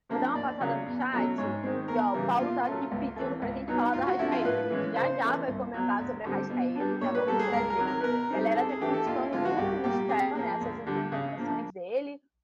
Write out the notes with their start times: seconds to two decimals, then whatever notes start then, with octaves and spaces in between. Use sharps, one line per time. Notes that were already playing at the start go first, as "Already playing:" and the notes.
0.09 C3 F3 A#3 D4
0.34 D#2 D5
0.60 C#3 F#3
0.86 E2
1.12 B2 F#3 A3 C#4
1.38 G#2 C#5
1.63 D#3 G#3 C4
1.88 E2 A#4
2.14 C#3 E3 G3
2.39 A#2 F4
2.66 F#3 A3 C#4
2.91 C#2
3.16 C3 E3 A3
3.42 C#2
3.68 B2 F#3 B3 D#4
3.93 D2 F4
4.07 F#4
4.19 C3 F3 A3 D4 E4
4.32 F4
4.45 A2 B4
4.70 E3 G#3 C#4
4.96 C#3 C5
5.21 E3 A3 C#4
5.48 C2
5.74 B2 F#3
6.00 D2
6.25 D3 G3 C4
6.50 B2
6.75 G3 B3 D4
7.01 A#2 C#5
7.15 B4
7.27 G3 A#3 A4
7.39 G#4
7.52 C#2 A#4
7.70 A#4
7.78 C3 D#3 F#3
7.87 A#4
8.01 B4
8.04 B2 A#4
8.30 G3 C4 D#4
8.45 G#4
8.55 C3 A4
8.69 G#4
8.80 E3 A3 D4 G4
8.94 A4
9.07 D#2 F4
9.19 E4
9.32 D3 F3 G#3 F4
9.45 F#4
9.58 C2 G4
9.84 A#2 G3 A#3 G4
10.09 C3 G#4
10.35 F3 A#3
10.61 D2
10.86 D3 G3
11.12 C#3
11.37 F3 A#3 D4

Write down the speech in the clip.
Vou dar uma passada no chat. E ó, o Paulo tá aqui pedindo pra gente falar da Rascaeta. A gente já já vai comentar sobre a Rascaeta, já vamos trazer. A galera tá criticando muito o Michel né, últimas atuações dele.